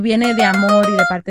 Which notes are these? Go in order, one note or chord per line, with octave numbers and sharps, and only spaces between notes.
F5
F#5
F5
D#5
D#5
F5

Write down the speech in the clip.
viene de amor y de parte